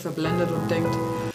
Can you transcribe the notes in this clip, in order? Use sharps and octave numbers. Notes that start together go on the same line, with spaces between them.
B1 G#4
A2 G#3
B1 B4
A2